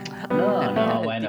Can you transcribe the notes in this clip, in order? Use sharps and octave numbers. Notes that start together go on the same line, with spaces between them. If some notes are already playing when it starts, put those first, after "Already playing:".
Already playing: B2 G3
B2 G3 B3
A3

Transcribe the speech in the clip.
bueno, no, no, no bueno.